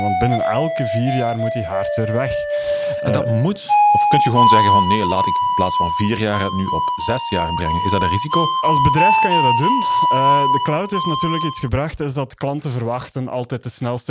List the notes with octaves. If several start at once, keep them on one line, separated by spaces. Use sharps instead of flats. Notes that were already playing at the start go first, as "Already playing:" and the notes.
Already playing: F#5
F5
E5
F5
E5
D5
G#5
B5
B5
A#5
B5
C6
B5
A#5
B5
C6
B5
A5
A#5
B5
C6